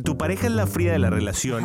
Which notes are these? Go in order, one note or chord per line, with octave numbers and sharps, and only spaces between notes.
F2
F#2
G2
G#2
G2
G2
F#2
F2